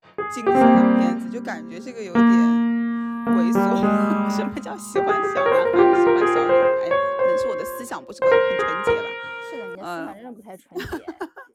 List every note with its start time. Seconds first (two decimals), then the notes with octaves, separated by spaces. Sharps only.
0.18 G#4
0.47 G4
0.55 C4
0.61 A#3
0.75 G3
2.15 A#3
3.27 A#3
3.55 G3
3.83 G#3
4.96 G4
5.09 G#4
5.23 G#4
5.37 C#5
5.46 A#4
5.52 C5
5.65 A#4
5.73 F4
5.79 G4
5.93 F4
6.07 A#4
6.21 G#4
6.35 A#4
6.49 C5
6.63 C5
6.91 C#5
7.19 C5
8.22 C5
8.32 A#4
8.59 G#4
8.87 A#4